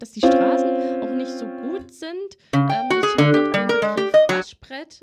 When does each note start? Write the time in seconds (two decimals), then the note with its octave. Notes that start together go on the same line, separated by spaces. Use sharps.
0.23 C4 C#4 F4
2.53 C#3
2.69 G5
2.90 F#4
3.03 G#4
3.18 D3
3.34 G4
3.54 G3
3.69 A#4
3.82 G#3
3.97 G4
4.14 D#5
4.29 F#3